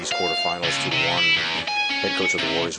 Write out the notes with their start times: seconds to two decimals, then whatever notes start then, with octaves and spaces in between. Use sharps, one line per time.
0.12 F5
0.64 C#2
0.92 C3
1.18 E4
1.37 E2
1.68 G#5
1.90 C#4
2.39 C3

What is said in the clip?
East quarterfinals, two to one. Head coach of the Warriors